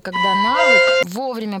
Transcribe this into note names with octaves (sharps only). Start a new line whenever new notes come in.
B5
C5 F5